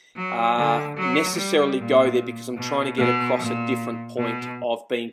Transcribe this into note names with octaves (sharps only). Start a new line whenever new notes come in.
F#3
D3
F#3
G3
A#2
B2
B2
A#2
B2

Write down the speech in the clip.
uh, necessarily go there because I'm trying to get across a different point of being